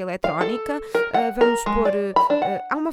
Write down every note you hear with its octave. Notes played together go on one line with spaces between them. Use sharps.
F5
A4
A#4
F#5
A#4
G#3
D5
B5
D4
F#5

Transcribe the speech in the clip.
eletrónica. Uh, vamos pôr. Uh, há uma